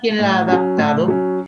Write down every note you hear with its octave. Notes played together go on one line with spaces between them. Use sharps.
A2
F#3 C#4
A2
F#3 C#4